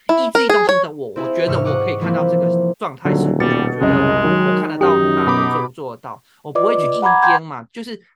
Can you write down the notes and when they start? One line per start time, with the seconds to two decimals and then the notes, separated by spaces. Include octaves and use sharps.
0.09 E4
0.35 A#4
0.50 G#4
0.69 C#5
1.16 C4 E4 G#4 E5
1.46 E1 G#2 C3 C#6 E6 F6
1.65 D#5 F#5 C#6 D6
2.01 E3 F3 G3 A#3 C4 E4
3.05 D#1 D3 F#3
3.40 B2 G3 A6 C#7
3.81 C2 F#2 C#3 G#3 D#5
4.24 D#3 F#3
4.81 F#2 D#4 G4
5.27 B2 B5 D6
6.55 F4 B4 D5 D#5 D6
7.02 F#5 A#5 B5 D6 G#6
7.23 F#5 G5 A5 C6 G6 G#6